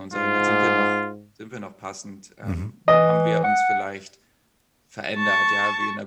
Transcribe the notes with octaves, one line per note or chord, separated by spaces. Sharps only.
G#2 F4
E3 D#5
F#5
A5 C#6